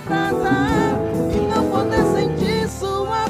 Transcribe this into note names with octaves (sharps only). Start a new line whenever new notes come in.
E3
B3 F#4 A4
C#3
E3 G#3
A2
E3 B3
G#3
B3 D#4 G#4
A2
E3 G#3 B3 F#4
D#3
F#3 A3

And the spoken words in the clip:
pra dar E não poder sentir sua